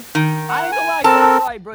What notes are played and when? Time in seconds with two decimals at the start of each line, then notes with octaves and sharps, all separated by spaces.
0.15 D#3
0.49 F#5
0.72 G#5
1.04 C4 A4 A#4 A5